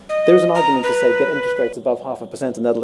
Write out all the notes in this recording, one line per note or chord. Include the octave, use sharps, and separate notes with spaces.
D#5
A#5
B4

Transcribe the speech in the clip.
There is an argument to say get interest rates above half a percent and that'll